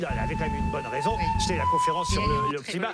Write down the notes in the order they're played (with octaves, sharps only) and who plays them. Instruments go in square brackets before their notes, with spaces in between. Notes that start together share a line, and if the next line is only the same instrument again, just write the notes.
[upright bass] B2 [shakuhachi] A5
[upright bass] A2
[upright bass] F2 [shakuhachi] A5
[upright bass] E2
E2
G2
A2
G2
[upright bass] F2 [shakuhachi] A5
[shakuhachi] B5
[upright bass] G2 [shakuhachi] C6
[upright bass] B2